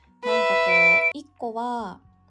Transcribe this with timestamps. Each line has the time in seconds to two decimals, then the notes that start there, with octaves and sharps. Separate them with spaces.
0.24 B4 E5
0.68 D7